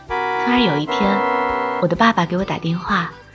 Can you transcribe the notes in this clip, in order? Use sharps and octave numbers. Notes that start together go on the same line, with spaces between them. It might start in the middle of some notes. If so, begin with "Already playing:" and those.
F#4 A#4 G#5 B5 D6
B3 C#4 A#4 E5 C6